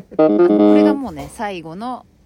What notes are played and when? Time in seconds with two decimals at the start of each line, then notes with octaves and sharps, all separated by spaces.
0.18 D#3
0.28 G#2
0.38 F3
0.49 G#2
0.59 G#2